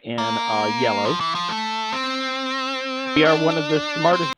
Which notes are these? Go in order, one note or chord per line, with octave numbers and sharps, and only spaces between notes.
A#3
F3
E3
F3
A3
C4
D4
C4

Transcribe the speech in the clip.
and uh, yellow. We are one of the smartest